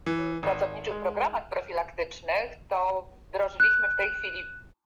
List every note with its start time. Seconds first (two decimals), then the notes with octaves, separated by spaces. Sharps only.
0.06 E3
0.43 G#1
0.91 G#3
3.60 F#6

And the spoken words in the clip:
pracowniczych programach profilaktycznych, to wdrożyliśmy w tej chwili